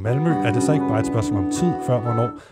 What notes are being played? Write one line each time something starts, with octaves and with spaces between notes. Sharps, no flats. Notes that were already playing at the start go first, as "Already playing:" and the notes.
F#3 B3
G2 G3 F#4
C#3 B3 C#4
D3 D4
B4
E3 E4
B3 D4
E4
D3 D4
B3
E4
D3 D4 F#4
B3
A4